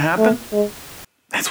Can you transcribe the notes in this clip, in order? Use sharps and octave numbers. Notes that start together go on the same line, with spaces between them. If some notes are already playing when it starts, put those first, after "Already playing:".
A3
G#3